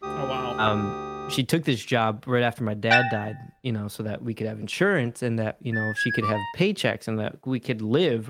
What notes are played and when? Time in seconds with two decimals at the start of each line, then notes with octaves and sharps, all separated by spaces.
0.02 D2 G4 D#6
2.91 G5 F#6 A6 A#6 E7
5.73 A6
5.96 G#6
6.09 G#6
6.21 D6
6.33 A#5